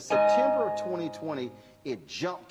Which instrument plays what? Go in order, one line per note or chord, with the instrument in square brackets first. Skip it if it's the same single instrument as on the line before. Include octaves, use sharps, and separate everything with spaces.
[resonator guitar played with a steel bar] G#2 D#5 G#5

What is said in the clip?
September of 2020, it jumped